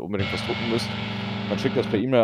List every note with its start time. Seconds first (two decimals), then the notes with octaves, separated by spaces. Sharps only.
0.19 A2 G3